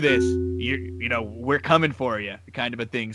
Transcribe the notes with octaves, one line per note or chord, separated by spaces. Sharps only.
F2 C4 F#4 F#6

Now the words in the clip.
this you you know we're coming for you kind of a thing.